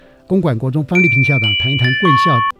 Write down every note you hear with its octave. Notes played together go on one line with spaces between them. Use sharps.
D7
F#7
A6
C#6